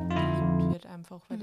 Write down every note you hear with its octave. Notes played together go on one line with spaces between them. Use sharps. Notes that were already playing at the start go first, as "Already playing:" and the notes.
Already playing: F2 D#4
F4
D3 E4
F2